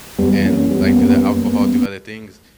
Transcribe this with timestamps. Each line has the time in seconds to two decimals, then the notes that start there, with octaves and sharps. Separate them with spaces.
0.18 F#2 G3 B3
0.39 E3
0.45 A#3 C#4
0.58 E3
0.71 G3 B3
0.77 F#2
0.91 B3
0.97 F#2 A#3